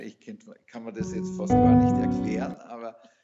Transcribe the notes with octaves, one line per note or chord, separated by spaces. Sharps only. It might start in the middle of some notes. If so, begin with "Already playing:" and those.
F#3
D1 G#1 B3
F#3 C#4